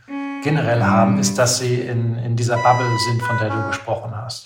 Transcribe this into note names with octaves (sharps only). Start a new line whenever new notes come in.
C#4
G2 G3
B5
B4
C#4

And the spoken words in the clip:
generell haben, ist, dass sie in, in dieser Bubble sind, von der du gesprochen hast.